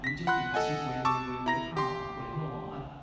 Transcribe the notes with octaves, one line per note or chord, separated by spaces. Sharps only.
A#6 B6
F#5 B5 C6 F#6
A4 D#5 F#5 G#5
A5 C#6 D6 E6
E4 A#5 A#6
G4 C6